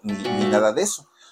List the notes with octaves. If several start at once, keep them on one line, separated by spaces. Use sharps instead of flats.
A3
A#2 F#4
A3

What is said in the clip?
ni, ni nada de eso.